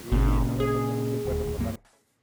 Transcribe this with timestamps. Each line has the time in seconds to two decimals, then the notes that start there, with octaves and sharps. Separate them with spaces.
0.12 G#1 A#2 C#3
0.60 G#4
1.25 D#1 D2
1.57 C2 F#2 A#3